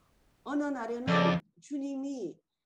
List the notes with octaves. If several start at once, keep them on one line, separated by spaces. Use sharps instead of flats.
F2 C#3 A4 D5